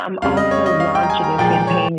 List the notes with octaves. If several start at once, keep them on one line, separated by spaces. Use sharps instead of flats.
F2 C#3 G3 F5
D#5
C#5
D#5
F5
G5
A#5
G#5
A#5
A#2 F3 G#3 G5
G5
C#5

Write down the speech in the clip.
I'm also launching a campaign